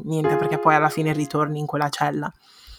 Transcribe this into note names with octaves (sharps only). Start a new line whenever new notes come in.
F4 G#4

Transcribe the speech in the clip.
Niente, perché poi alla fine ritorni in quella cella.